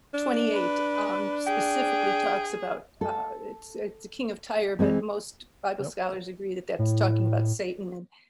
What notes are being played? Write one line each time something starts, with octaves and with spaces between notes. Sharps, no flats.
D4
B4
G#4 G5
A4
E3 G#3 C4
A2